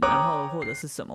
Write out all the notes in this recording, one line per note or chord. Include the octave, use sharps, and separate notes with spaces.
C#5 G5 A#5 D6 D#6 F#6
C7